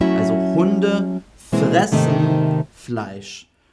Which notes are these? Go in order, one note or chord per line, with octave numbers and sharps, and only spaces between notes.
F#3 A3 C#4 E4 F#4 E5
B2 E3 G#3 A#3 C4 E4
G#2 C3 D#3 A3 A#3 D#4